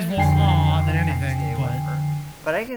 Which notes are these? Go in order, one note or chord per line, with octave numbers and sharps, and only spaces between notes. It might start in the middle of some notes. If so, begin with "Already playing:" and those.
F2 D3 G5 G#5 C7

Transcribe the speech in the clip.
He's to more spend aw than anything, Day with but- her. But I get